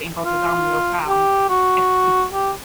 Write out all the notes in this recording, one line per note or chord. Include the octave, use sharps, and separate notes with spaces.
F4
G4
F#4
G4